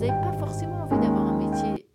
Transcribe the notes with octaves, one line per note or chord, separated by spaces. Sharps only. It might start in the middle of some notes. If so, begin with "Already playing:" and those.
Already playing: G#1 G2 G3
G5
D#2 D#3 G#3 C#4
G5